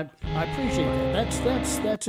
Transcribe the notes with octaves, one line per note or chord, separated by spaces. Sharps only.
F2 D#3 G#4
C#2 C3 C4
G2 C4 D4 D#4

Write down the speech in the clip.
I, I appreciate that. That's that's that's